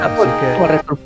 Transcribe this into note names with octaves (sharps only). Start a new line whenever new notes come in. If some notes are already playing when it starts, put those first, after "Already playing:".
Already playing: A#3 D#4 D#5 G5
G#4